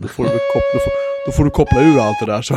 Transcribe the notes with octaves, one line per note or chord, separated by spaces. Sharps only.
C#5
G#5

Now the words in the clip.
Då får, du koppla, då, får, då får du koppla ur allt det där så